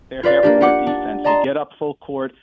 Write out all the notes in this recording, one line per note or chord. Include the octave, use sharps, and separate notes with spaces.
F4 B4 D5 F5
A#3 D4 G4
F4 G4 F#5 D6 C#7
D4
D5 D#5 A5 A#5 C6